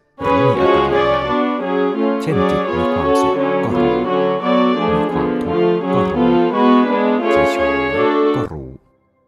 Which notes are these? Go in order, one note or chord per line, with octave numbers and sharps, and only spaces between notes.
C#4 G#4 B4
F3 G#3 C#4 F#4
C#4 G#4 D5
B3 D4 F#4
F#3 C#4 G#4
A3 C#4 F4
F#3 C#4 G#4 D5
B3 F4 G#4 C#5
C#4 F#4 A4
D3 F#3 C#4
D3 F#3 B3 F4
D3 F#3 C#4 F#4
F#3 B3 F#4 A4 D5
F3 A3 D4 G#4
D3 F3 B3
F3 A3 F4
F#3 C#4 G#4
F3 B3 F4 A4
G#3 B3 F#4 B4
G#3 B3 D4
A3 C#4 F4 G#4 C#5
C#4 G#4 C#5
A3 D4 F#4 A4